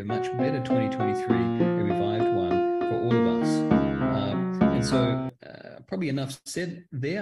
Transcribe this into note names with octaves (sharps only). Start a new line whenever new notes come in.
F#4
C4
C4
F#4
A#2
F3
F4
F4
F4
F4
A#3
D#3
C#2
C3
F#3
C#2
C3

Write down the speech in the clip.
a much better 2023, a revived one for all of us. Uh, and so, uh, probably enough said there.